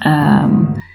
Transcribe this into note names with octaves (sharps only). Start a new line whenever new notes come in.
D2 G#2 B2 D#3